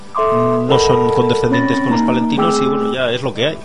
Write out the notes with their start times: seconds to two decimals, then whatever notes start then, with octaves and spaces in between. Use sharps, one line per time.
0.15 A4 E5 C6 D6 D#6
0.69 A4 A#4 D#5 F#5 A5 B5
1.50 C4 C#4 C#5 B5 A6 A#6
1.90 A#3 D#4 A#5
2.37 A3 C4 G#4 G5 D6 E6